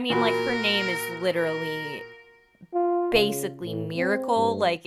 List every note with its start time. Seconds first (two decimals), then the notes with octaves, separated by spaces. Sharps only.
0.10 A#2 F#4 A#4 B5
1.35 A#4
2.74 F4
3.14 C#3
3.64 A2
3.96 C4
4.36 G2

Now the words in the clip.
mean like her name is literally basically miracle. Like